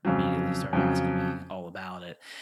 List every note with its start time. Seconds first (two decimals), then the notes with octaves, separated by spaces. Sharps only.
0.05 F2 C#3 F#3
0.73 F2 C#3 F#3